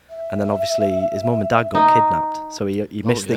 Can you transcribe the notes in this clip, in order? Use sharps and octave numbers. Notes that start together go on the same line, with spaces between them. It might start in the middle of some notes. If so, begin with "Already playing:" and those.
E5
D#4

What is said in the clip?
and then obviously his mum and dad got kidnapped, so he he Oh, missed the